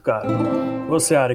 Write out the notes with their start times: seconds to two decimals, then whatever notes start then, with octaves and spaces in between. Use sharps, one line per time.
0.24 C4
0.29 E4
0.34 E3
0.39 D4
0.45 C4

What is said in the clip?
caro. Você, Ara,